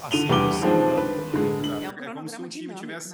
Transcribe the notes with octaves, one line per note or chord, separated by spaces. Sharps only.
D3 D#7 F7 G7
E2 G3 B4 D6 G7
D#3 F3 G#3 C4 D4
B4
D3 G#3
F#7